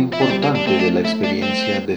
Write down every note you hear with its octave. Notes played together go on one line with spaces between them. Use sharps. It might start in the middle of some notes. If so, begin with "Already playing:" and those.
Already playing: F3
E4
D4
G3 C4
A#3
D4
A3 C4
D4
A3 E4
D4
C4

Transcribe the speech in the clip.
importante de la experiencia de